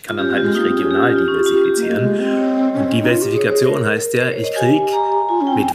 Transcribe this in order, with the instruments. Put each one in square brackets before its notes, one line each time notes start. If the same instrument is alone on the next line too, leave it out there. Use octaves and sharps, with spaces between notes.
[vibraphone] F4
[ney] C#4 [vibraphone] G4
[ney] C4
[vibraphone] F4
[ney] G#3
[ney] A#3 [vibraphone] D#4
[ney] C4
[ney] C#4 [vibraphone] G#4
[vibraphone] G4
F4
D#4
[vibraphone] C#4 [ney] F4
[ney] G4
[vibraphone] F4
[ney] G4
[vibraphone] G4
[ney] A#3
[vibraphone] D#5
[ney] A#3
G#3
C4
[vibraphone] D#5
C#5
[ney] C#4
C4
C#4
D#4
F4
G4
[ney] G#4 [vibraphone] C#5
[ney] G#4 [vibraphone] C5
[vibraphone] A#4
C5
C#5
D#5
[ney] G4 [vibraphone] G#5
[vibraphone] A#5
[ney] F4 [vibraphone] G#5
[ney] C#4
[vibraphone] G5
[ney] C4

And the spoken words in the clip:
kann dann halt nicht regional diversifizieren. Und Diversifikation heißt ja, ich kriege mit